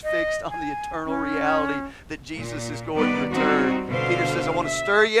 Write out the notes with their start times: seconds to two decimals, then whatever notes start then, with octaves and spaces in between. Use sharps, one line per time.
0.04 D#5
0.50 G#5
1.06 C#4
2.36 A#2
2.96 D#3 G3 B3 B4 D5
3.30 G3 C4 D#4 F#4
3.89 B2 D3 C5 F5
4.64 E5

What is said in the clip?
fixed on the eternal reality that Jesus is going to return. Peter says, I want to stir you